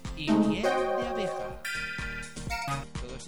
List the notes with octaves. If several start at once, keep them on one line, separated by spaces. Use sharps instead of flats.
C3 G#3 A3 D#4
F#4 C5 C#5 D#5 G5
F6 G6 A6 B6 D7 D#7
F5 A#5 C#7 D7 E7
C#3 D#6